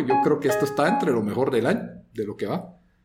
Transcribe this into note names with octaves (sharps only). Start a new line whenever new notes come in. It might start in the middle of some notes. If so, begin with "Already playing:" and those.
C#4 G#5
G#4 D#5
C#4 G#5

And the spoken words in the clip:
Yo creo que esto está entre lo mejor del año, de lo que va.